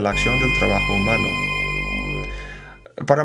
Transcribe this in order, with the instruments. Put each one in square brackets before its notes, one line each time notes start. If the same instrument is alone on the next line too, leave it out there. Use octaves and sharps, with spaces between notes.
[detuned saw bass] G1 [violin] C6 D#7